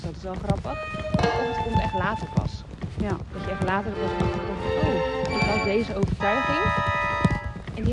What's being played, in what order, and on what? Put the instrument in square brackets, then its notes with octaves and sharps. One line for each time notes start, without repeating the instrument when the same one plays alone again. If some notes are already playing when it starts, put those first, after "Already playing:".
[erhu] D#5
[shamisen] A#3 F#4 [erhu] A5
[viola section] G3
[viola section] F3 G3 [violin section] A4
[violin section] C4 A#5 [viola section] A4
[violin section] A3 F#4 D7 [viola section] C#4
[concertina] D5 E5 G#5 A#5 B5 D#6